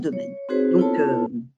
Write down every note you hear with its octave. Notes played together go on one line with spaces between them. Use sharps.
C#5
C4 D#4 F#4 G#4 B4 C5
B3 E4 F4 A4 C#5 A5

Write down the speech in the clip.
domaines. Donc, euh,